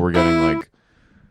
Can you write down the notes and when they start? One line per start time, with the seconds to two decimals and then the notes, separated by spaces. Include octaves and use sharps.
0.14 E4